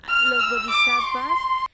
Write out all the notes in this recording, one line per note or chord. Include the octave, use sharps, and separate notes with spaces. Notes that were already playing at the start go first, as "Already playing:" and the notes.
F6
E6
D6
C6